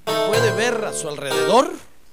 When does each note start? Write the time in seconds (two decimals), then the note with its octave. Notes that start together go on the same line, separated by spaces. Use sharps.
0.07 A3 D#4 A4
0.33 D2 C5 G5 B5
1.30 D#4 G4 A#4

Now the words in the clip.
puede ver a su alrededor,